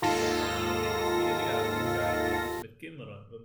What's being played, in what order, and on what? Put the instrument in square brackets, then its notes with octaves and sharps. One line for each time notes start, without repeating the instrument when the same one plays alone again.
[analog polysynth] D#2 G#2 F4 A4 A#6